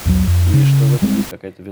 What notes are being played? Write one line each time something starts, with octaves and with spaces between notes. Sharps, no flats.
B1 E2 D#3 F#3
F2
C#3
G3 G#3 C4